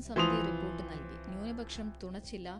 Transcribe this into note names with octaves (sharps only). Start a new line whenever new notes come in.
E3 F3 C6 D#6 F7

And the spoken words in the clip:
സമിതി റിപ്പോർട്ട് നൽകി. ന്യൂനപക്ഷം തുണച്ചില്ല